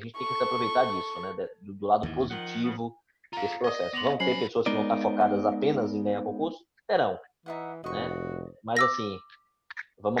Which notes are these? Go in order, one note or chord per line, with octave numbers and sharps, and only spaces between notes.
A4 C#6
D#2 G#2 E3
D#3 F3 F#5
C#3 B3
F4 A4 F5 A#5
D5 D#5 D#6
B3 C6 D6 A#6 F7 F#7
D#5
G2 F#3 C#4 C5 G#5 B5 C7 F#7
G#3 B3 D#4 A#4 D5
E3 D#4 E5 F#5
F1 F#4 D#5 C#6
D6 E6 A#6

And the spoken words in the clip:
gente tem que se aproveitar disso, né? do, do lado positivo desse processo. Vão ter pessoas que vão estar focadas apenas em ganhar concurso? Terão. Né? Mas, assim, vamos